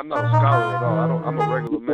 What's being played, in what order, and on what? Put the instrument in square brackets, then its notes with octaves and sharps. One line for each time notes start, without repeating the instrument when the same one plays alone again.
[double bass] A#2 [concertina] D4
[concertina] D#4
[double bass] B2 [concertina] F4
[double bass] E3
D#3
[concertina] G#4